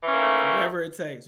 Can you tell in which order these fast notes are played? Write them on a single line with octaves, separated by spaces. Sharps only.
E3 C#4 A#3 D#3 A3